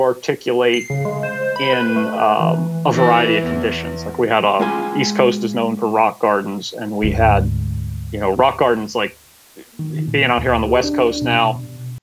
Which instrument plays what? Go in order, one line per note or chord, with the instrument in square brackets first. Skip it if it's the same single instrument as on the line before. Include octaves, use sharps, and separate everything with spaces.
[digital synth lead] C7
C#3
G#3
C5
B5
B4
A3
E3
[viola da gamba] E3
E2
[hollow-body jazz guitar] G#3 F4 G#5
[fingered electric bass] D2 G#2
[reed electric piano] D#3
A#2
D2
G4
D4
B2
B2